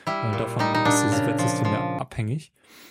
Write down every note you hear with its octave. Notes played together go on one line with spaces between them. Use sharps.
G3 E4
A#2
G3 D#4
D#4
A#2 D4
C#3
F3
F3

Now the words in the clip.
weil davon ist dieses Wettsystem ja abhängig.